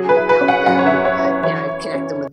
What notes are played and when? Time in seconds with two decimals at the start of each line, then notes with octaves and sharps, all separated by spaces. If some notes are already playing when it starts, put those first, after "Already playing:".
Already playing: F#3 G#4
0.09 B4
0.17 E4
0.29 B4
0.41 C#4
0.48 F#5
0.66 F#2 F#5
0.79 C#5
0.87 E5
0.93 F#3
1.05 C#5
1.18 E4
1.25 C#5
1.43 E3 C#5
1.69 E4
1.94 C#4